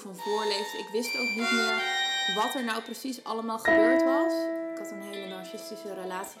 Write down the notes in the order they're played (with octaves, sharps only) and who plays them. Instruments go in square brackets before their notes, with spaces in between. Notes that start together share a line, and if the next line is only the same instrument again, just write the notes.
[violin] A5 A#5
D7
F#4 F5
G5 A#6
[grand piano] E4 A#6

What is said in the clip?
van voor leefde. Ik wist ook niet meer wat er nou precies allemaal gebeurd was. Ik had een hele narcistische relatie